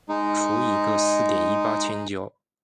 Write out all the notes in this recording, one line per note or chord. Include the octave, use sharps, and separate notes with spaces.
G#3 D#4